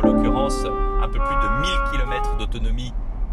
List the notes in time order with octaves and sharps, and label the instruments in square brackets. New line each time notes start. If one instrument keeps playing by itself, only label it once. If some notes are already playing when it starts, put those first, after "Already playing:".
[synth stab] A2 C4 D4 [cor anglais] G4
[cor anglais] C#4
G#4